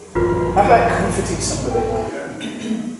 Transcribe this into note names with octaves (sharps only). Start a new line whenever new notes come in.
A1 F#2 E3 F4 F#4 A#4 B4
A4 G5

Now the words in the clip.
How about comforting somebody?